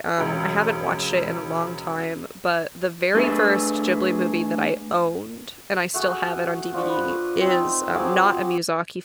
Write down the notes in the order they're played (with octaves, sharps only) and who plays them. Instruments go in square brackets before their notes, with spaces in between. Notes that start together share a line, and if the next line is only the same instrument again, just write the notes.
[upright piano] E1 C#2
[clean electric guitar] A3 D4 G#4 B4 E5
[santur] A3 F#4 G#4
F3 D4 C#6 D6
B4
C4 D#4
F3 F#3 G#4 D6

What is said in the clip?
Um, I haven't watched it in a long time, but the very first Ghibli movie that I owned, and I still have it on DVD, is um, not a Miyazaki